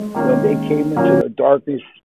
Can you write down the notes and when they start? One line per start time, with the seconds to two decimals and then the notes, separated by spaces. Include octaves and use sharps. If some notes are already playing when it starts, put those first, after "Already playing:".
Already playing: G#3
0.14 D#3 A#3 C#4
0.95 A#2 D#3 F#3 A#3 C#4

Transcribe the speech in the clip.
when they came into the darkness